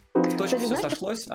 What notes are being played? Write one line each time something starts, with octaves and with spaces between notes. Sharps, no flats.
F3 C4 D#4 F#4 A4 B4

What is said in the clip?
В точке Кстати, все знаешь, сошлось, что...